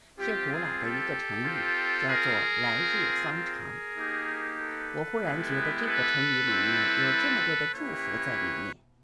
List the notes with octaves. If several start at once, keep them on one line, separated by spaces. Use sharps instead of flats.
G3 C4 F4 G4
G#4
G4 A4
C4 F4
G#4 A#4
C4 F4
G#4 A#4
A#3 D#4 G4
A4 B4
G#3 B3 E4 G4
A4 B4
G3 C4 E4
A#3 C#4 E4 G4 B4 C#5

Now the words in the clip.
是古老的一个成语，叫做“来日方长”。我忽然觉得这个成语里面有这么多的祝福在里面，